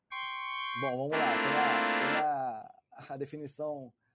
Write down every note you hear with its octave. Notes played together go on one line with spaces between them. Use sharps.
G5 C6 C#6
A3 A#3 C4 D4 E4 F4